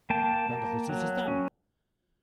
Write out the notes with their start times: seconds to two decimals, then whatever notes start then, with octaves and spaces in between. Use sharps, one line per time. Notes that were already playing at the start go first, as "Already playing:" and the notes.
0.10 A#3 G5 A5
0.50 A#3
0.89 F#3
1.28 C#4